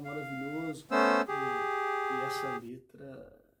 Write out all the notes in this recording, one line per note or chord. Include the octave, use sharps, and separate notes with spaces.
F5
A3 B3 C#4 C5 E6
G4 G#4